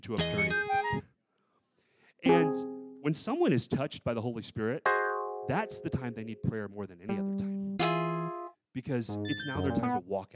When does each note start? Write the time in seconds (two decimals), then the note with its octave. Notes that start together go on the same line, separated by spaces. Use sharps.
0.18 E2 G#4 D#5
0.38 C#7
0.50 G#4 G6
0.68 G5
0.83 A#5
2.26 C4 G#4
4.85 F#4 G#4 C5 D#5
7.09 G3
7.79 E3 F4 G#4 E5
9.09 G#2
9.25 A6
9.40 G6
9.55 F#2
9.69 A#2
9.83 B3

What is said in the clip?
to a journey with God. And when someone is touched by the Holy Spirit, that's the time they need prayer more than any other time. because it's now their time to walk